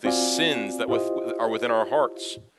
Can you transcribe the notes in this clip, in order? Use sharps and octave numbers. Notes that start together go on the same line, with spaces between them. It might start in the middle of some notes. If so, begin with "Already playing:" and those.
C4 F4 F#4 D5 F5 G#5
E4 F4 G4 C5 D#5